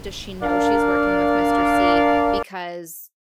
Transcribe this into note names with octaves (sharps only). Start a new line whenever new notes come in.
D4 A#4 D5 F5